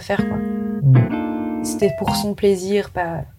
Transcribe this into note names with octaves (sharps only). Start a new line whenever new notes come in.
G#3 A#3
D3 E3 F#3 A3 A#3 C4
A#3 B3 D4 D#4 F4 A4
E5
E2 G#3 F5 G5 A#5